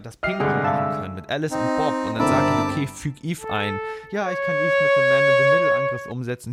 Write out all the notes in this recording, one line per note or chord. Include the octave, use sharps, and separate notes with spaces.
G4 D#5 E5 F6 C7
C2 G2 D3 G#3 G#4 F#5
E5 F5 A5
C4 D#4
G1 D3 C4 A#4 E5 A5 B5 D6
A4
C#5